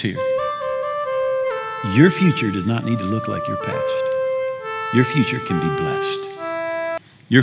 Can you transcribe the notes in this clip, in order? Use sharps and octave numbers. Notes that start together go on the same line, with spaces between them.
C5
D5
C5
D5
C5
C5
A4
D5
A4
C5
A4
G4
E4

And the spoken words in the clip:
here. Your future does not need to look like your past. Your future can be blessed. Your